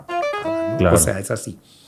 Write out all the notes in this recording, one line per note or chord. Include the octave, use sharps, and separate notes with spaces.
F4
D5
G#4
E4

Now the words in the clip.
portada, ¿no? O sea, es así.